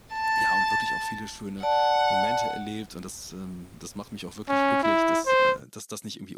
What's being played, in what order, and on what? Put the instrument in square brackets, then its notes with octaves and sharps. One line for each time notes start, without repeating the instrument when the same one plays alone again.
[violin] A5 A6
[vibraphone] D5 A5 [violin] F#5
[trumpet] C#4
E4
C5